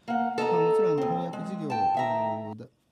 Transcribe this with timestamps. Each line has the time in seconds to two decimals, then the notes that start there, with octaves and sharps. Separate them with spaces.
0.08 A#3 F#5
0.38 A4 D#5 G#5 A#5
0.98 D#2 C4
1.33 G#3
1.70 G5 A5
1.95 D#3 E5 A#5